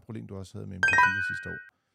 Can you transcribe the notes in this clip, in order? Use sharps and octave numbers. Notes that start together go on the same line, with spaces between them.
G6
D#7
A#6
B5
F#6